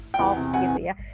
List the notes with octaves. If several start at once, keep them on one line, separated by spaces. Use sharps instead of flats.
G5
E2 F#5
C3
C3 F#5 G#5